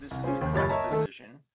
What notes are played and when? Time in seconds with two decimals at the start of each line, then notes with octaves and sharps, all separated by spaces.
0.11 C2
0.24 C#4 F4 G#4 C5
0.41 D#2
0.53 F#1 C#2 G4 C#5 B5 A6
0.69 A#4 C#5 D#5 E5 A5 A#5
0.91 D#3 A3 A4